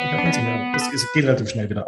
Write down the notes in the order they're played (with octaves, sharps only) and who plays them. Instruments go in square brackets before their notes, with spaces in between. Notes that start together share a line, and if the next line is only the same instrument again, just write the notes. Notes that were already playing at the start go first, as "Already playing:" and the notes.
Already playing: [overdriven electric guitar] B3
[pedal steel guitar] D4
C#4
D4
E4
B4
A4
B4